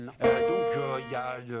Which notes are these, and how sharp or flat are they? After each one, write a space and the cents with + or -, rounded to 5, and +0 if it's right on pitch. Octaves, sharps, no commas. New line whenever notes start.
A#3 -10